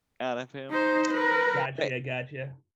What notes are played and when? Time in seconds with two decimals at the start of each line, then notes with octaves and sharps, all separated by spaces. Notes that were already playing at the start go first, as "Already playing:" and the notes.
0.70 D#4 C5
1.13 A#4 B4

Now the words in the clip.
out of him. Gotcha, gotcha.